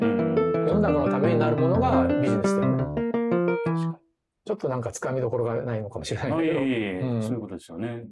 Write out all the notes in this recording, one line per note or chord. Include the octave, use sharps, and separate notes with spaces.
A#3
E3
A4
E3
E2
D4
G3
A#2
E4
C3
F2
C4
D4
G3
G3
C3
D2
A#3
A#3
F3
A#4
E3